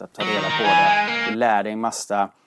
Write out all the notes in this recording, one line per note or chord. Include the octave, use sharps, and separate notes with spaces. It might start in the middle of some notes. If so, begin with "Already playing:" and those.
F#3 A#5
D#3
D#3
E3 G#5
G#3
A#3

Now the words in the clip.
att ta reda på det. Du lär dig massa